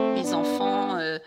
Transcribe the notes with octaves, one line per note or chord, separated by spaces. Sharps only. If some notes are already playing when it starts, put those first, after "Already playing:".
Already playing: A3 C4
B3 D4
B3 D4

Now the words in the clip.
Mes enfants